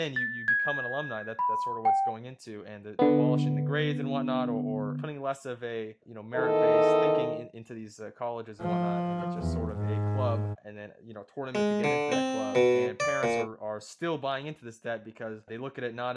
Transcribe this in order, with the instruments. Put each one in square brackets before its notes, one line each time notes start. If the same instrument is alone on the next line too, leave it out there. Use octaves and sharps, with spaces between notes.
[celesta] A6
G#6
B5
G5
[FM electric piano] D3 B3
[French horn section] E2 D#3 A4 D#5
[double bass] F3
E2
G#2
[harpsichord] G#3
D3
C4
B2
D5
A#2